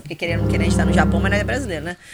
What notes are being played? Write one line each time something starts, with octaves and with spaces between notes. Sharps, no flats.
C#2 G#2 D#3 F3 G3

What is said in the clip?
porque querendo não querer, a gente tá no Japão, mas não é brasileiro, né?